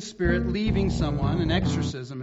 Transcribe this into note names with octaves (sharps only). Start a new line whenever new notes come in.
C#2 A#3
D#1 A#1 D#2
B1 D3
G#1 G2 C#3 G3
B1 F#2
F2 B2 D3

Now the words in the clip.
spirit leaving someone, an exorcism,